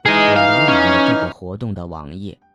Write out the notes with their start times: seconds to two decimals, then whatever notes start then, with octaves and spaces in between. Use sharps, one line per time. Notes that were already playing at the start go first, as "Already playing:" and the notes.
0.06 E3 D#4 G#4 D#5 F6
0.36 F5
0.68 C#4